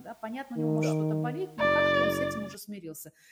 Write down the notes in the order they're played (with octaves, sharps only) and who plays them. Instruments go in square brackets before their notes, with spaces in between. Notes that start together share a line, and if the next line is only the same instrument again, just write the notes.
[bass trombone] D#3
[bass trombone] F#1 [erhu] D5